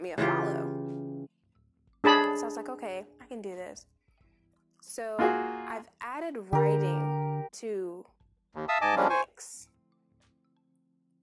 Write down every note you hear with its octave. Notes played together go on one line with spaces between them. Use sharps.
C#3 E3 F4 G4
D4 G#4 A5 B5
A#3 F4 F#4 G#4
D3 G4 A#4
D#2
E5 F5 A5 D#6 E6
G#2 D#5 G#5 A5 D6
F3 G3 G#3 A#3 C#4 D4
C5 G#5 C#6